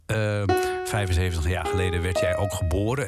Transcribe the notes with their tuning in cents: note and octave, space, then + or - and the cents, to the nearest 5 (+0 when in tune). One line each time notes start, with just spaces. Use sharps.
F#4 -10
G#4 -35
D#5 +15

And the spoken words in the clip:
Eh 75 jaar geleden werd jij ook geboren.